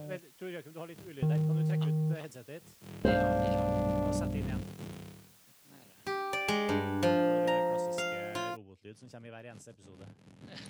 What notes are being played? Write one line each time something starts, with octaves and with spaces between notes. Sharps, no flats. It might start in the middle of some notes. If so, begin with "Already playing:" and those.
D#3
B1 G2 A3 D4 C5 F5
G4
D5
G#3
G2
F3
A#5
F5
F4